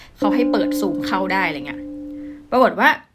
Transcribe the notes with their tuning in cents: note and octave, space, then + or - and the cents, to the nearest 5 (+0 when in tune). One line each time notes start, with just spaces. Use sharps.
D4 +0 C5 -10